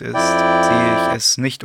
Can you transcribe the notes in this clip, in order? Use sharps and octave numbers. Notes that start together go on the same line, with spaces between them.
F2 E4 D5 G5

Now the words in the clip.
ist, sehe ich es nicht